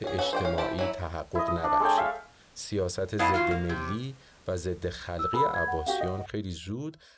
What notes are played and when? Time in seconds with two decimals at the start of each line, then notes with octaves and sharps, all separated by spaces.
0.04 C#4 G#4
0.18 B3 C#4 F#4 A4
0.33 C5 D5 G5
0.45 C#4 F5
0.58 E4 G4 C5 A5
0.79 F#3 E4
1.35 E4 D#5
1.48 D#5
1.64 D4
1.80 G#3 A4 C#5 G5
1.98 E5 F5
3.19 B3 E4 C#5 D#5 F5 A5
3.34 E2 F4 F#4 F5
3.51 A#3
3.69 C3
5.19 E6
5.34 G#4 B4 B5
5.54 G#6
5.68 F#5
5.86 F#4 G4 F5
6.01 D#5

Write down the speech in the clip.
اجتماعی تحقق نبخشید. سیاست ضد ملی و ضد خلقی عباسیان خیلی زود